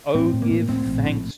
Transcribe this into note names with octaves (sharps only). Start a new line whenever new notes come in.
A2 C4
A2
A#3
A2
A2 C4
A#1
A2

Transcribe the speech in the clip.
Oh, give thanks